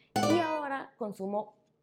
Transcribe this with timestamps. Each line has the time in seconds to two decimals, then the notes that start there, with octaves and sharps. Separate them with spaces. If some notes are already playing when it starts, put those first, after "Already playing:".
0.16 F#5
0.23 D5
0.30 B4